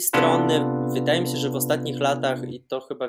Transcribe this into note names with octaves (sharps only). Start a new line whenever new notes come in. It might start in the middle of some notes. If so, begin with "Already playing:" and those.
C3 B3 D4 F4 A4 B4